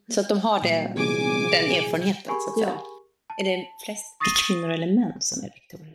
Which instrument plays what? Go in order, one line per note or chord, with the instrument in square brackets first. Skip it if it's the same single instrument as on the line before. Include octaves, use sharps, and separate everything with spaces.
[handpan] A#2 F#3 G3
[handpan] C3 E3 [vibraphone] G#4 [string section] G#5 D6
[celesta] G4 G#4 A#4 G#5 B5 C#6
A5
C#6 D#6 A6 A#6 C7 D#7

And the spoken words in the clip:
Så att de har det, den erfarenheten, så att ja. säga. Är det flest kvinnor eller män som är rektorer?